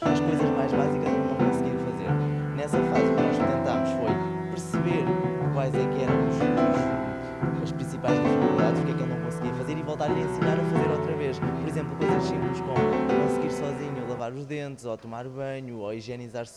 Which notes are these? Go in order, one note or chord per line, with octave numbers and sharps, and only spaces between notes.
E4
E2 D3 B3 D4
B3
A3 C4
F#2 D3 G3 B3
A3 C4
E2 C3 E3 G3 B3
D2 D3
C2 C3 E3 G3 B3
A3 C4
B3 D4
F#2 E3 C4 E4
C4 E4
F#2 E3 F#3
D2 C3 E3
F#3
F#3
F#3
D2 D3
G3 B3
D2 C3 E3 A3 C4
B3 D4
C4 E4
C2 B2 C4 E4
D2 C3 E3
G2 D3 B3 D4
A3 C4
F#3 A3
E3
D2 D3
C2 B2
C2 B2 F#3
E3 G3
F#2 D3 F#3 A3
E2 C3 E3
G3
E2 C3 E3 F#3
F#3
D2 D3 F#3 A3
A3 C4
G3 B3